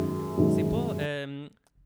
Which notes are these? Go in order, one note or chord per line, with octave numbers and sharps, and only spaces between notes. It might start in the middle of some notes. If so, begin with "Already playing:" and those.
Already playing: F#2 D#3 G#3
F#2 D#3 G#3